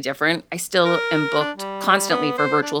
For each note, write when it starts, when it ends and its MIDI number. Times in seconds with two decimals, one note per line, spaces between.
0.85 1.36 70
1.40 1.51 62
1.57 2.06 55
2.10 2.33 59
2.38 2.58 72
2.62 2.71 62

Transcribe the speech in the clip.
different. I still am booked constantly for virtual